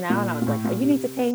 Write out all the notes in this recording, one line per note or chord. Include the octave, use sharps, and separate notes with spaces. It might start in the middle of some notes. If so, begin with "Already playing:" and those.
A#2
A#2
A2
A#2
C3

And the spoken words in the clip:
know and i was like you need to pay